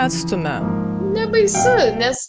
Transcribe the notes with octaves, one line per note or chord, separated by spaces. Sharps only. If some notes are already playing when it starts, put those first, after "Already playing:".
Already playing: F2 C#3 E3
G#2 F3 A#3
C2 B2 F#3 F5 G5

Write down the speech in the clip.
atstumia? Nebaisu, nes